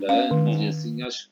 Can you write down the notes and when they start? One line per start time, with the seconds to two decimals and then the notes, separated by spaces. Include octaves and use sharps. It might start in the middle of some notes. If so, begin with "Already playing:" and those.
Already playing: D4
0.09 C#4 F5
0.31 D#3